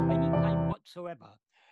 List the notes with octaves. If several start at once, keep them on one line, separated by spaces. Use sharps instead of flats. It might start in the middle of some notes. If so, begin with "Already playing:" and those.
Already playing: E2 C3 E3
E5
E2 C3 E3 D5